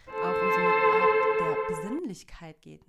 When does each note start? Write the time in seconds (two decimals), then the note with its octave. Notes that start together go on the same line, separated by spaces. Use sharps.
0.11 A4 C5